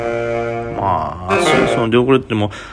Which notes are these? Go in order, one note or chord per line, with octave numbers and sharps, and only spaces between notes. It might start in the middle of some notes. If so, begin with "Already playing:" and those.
Already playing: A#2
G3
F3
D#3
C3
A#2